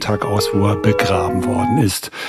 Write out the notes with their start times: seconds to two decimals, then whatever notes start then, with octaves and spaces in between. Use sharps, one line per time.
0.08 G#4
0.24 G#4
0.39 A#4
0.53 D#4
0.69 G#4
0.84 B4
0.99 F5
1.14 F#4
1.29 B3
1.44 B3
1.59 G#5